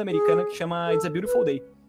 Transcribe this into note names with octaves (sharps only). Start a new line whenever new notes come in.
G#4
A4
B4